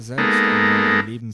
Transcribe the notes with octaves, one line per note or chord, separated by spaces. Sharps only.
G#3 A#3 B3 D#4 A4